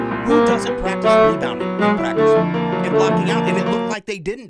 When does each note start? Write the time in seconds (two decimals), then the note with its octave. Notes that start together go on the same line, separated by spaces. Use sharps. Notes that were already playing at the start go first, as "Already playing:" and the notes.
Already playing: C2 A#2 G3 C4
0.11 C2
0.29 A#3 C4
0.48 G3
0.67 B3
0.85 F#3
1.04 F#3 A3
1.23 E4
1.42 B3
1.60 F#3
1.79 F#3 G#3
1.98 E4
2.16 D3 A3
2.35 F2
2.54 A#3
2.72 F#3
2.91 D3 A3
3.10 F2
3.28 A#3
3.47 F#3
3.66 A#3